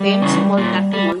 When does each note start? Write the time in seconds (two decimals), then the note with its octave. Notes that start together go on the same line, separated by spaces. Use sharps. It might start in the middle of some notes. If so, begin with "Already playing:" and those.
Already playing: G3
0.22 C#3 E3
0.57 A#2
0.93 G3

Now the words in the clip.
temps, molt tard i molt